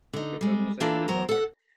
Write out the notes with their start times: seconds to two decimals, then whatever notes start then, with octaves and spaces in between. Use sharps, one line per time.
0.13 D3 D#4
0.41 G3 G#3
0.80 E3 A#3 D4 F4 A4
1.08 E2 F#3 A#4 C5 A#5
1.29 A4 F#5